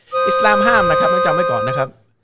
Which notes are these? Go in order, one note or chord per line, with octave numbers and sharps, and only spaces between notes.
C5 D#6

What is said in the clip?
อิสลามห้ามนะครับนั่นจำไว้ก่อนนะครับ